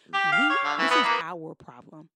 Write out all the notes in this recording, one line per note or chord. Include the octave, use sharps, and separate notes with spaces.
G4
F5
C#5
D3
E3
B3
A#3